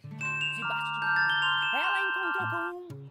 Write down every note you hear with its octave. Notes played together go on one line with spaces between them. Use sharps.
C6 G6 E7
F7
A#5 D6 F6
A5 D6 F6 G6
A6
G7
C6 F6 F7
E7
C6 G6
A5 D6 F6